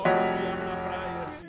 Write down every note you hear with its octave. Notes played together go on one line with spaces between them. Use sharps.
F1 F2 F#4 C#5 D#5 B6